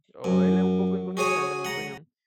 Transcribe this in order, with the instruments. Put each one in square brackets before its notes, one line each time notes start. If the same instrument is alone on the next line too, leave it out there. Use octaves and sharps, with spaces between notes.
[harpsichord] F#2
F#4 G#4 C#5 G#5
F#5 A#5